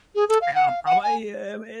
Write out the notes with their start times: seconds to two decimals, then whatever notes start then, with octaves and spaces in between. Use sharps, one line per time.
0.15 G#4
0.29 A4
0.41 F5
0.55 F#5
0.67 F5
0.85 F#5
1.03 G#5